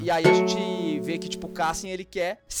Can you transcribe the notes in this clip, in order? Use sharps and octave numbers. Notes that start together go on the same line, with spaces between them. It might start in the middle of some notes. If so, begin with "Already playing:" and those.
F#3 A3 C#6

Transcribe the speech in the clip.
e aí a gente vê que, tipo, o Cassian, ele quer.